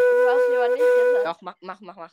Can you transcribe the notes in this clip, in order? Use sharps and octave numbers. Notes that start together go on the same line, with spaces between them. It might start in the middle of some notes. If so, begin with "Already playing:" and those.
Already playing: B4
B4